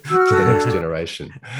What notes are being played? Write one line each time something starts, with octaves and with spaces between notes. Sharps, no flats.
F#4 E6
F6
A4 E6
D4